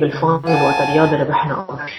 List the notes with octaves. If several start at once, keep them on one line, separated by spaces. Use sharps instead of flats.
C#3
F5 F#5 G#5 A5